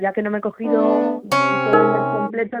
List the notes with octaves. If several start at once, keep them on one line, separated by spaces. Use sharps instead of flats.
B3 D4
C3 C#4
D#4 A#4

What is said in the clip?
ya que no me he cogido todo el mes completo,